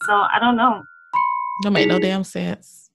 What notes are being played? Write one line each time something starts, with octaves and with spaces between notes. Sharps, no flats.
F6 F#6
B5 C6 C#7
D#4 E4 G#4 B6 C#7 F7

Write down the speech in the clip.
So I don't know. Don't make no damn sense.